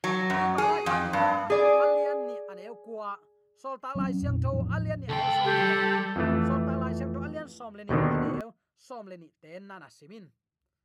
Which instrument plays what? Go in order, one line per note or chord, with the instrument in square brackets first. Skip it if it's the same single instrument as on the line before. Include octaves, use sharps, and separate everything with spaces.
[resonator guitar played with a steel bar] F#3
F#2
G#4
F2
G2
G#4 D5
[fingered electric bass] F#3 C4 C#4
F2 A#2
E2 A2 F3 D4
[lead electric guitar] C#2 G5 [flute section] A4 C6
[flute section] G4 A4 C6
[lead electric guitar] G3
[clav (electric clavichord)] F2 E3 A3
D#2 B2 D3 D#3